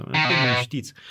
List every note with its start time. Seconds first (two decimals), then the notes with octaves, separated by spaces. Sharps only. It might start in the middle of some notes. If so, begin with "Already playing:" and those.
0.14 D#3
0.25 B2
0.29 C3
0.44 B2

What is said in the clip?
oameni, atât de liniștiți.